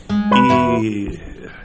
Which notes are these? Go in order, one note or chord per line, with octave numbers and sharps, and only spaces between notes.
G#3
B4
E2 E4 F#4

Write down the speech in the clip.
Y